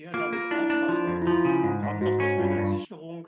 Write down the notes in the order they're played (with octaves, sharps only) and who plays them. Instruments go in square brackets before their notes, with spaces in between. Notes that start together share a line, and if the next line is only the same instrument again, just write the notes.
[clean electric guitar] A#3 [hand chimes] F4
[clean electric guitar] A#3
[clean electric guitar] D4 [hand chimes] E4
[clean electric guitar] D4
[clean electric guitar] F3 [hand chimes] F4
[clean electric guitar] F2
[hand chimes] E4
[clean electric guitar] F3 [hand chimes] F4
[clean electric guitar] C#3
G#2
G#2
[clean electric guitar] G#2 [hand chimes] F#4
[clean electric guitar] C#4
[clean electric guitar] G2 [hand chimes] F4
[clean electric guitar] G2